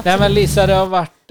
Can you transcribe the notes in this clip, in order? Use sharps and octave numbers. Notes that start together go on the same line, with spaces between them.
D2 C#3 E3 G3